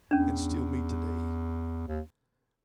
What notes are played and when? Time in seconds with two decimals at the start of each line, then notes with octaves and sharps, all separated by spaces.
0.11 E2 C#4 D4
1.88 D#2